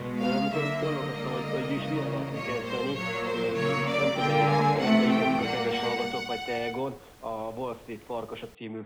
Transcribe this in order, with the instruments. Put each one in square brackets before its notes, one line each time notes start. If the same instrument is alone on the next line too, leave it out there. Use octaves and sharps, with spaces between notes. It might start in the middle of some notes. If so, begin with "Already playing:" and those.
Already playing: [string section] B2 G#3
F5
D3 F#3 A#3 E5
D#5
D3 G3 A#3
C#3 E3 G3 A#3
A#2 G3 A#3 C#5
C5
A#2 F#3 A#3 C#5
C5
C#3 F#3 A#3 C#5
D5
D3 G3 A#3 G5
G#5
C3 E3 A3 F#5
G5
A#2 G3 A#3 F#5
F#5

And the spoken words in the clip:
Amikor gondolkoztam, hogy, hogy is milyen lehetne kezdeni, nem tudom mennyire emlékeznek a kedves hallgatók, vagy te Egon, a Wall Street Farkasa című